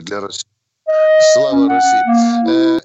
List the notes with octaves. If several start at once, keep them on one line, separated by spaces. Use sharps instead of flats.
D#5
C#4
F#5
A#3
E4